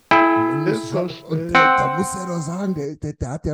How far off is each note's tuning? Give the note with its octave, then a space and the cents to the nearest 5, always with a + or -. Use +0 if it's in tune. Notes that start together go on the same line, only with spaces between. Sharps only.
E4 +5 A4 -45 G5 +40
C4 +0 F#5 +0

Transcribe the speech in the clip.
am Ende ist schon, und da, muss er doch sagen, der, der, der hat ja